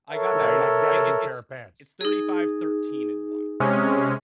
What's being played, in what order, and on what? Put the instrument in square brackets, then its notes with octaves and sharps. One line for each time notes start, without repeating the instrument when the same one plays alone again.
[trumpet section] A4 A#4 C#5 E5
[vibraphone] D#4 G#4
[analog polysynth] C3 G#3 C#4